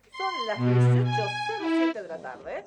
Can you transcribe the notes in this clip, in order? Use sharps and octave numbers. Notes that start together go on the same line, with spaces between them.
C6
B2
G#5
E4